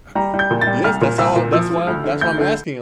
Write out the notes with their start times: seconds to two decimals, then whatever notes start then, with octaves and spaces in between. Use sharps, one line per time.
0.15 G3 A#5
0.34 G3
0.39 G6
0.51 A#2
0.61 A6
0.67 G3
0.84 C2 F6
1.01 A#2
1.18 C2 E6
1.36 A#2
1.53 F3 E6
1.70 F3
1.87 D2 F6
2.04 D3
2.21 D2 G6
2.38 D3